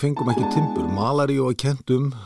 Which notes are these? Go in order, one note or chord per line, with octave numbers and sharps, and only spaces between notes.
E3 A5
G#5
G#3 B3 D4
A5
E3 A5
G#3 B3 D4